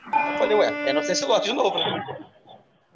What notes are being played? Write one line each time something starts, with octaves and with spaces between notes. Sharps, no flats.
D4 A5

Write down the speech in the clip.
Eu falei, ué, é Inocência Lote de novo, né?